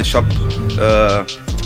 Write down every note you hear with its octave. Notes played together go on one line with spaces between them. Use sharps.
D#2 G#2 D3
F2 A2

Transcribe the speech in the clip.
Ich habe äh,